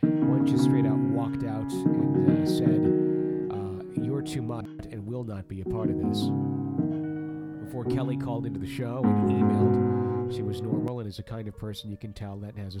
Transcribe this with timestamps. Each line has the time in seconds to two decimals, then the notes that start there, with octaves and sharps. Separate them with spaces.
0.03 D#3
0.22 C#3
0.40 C#3
0.52 B2
0.59 C#3
1.72 F#3
1.85 D#3
2.00 C#3
2.14 F#3
2.28 D#3
2.46 F#3
2.66 D#3
2.85 F#3
3.97 D#3
5.66 F#3
5.84 D#3
6.03 G#2
6.22 C#3
6.78 D#3
7.85 B2
7.91 C#3
9.03 G#2
9.22 F#2
9.41 G#2
9.60 B2
10.72 D#3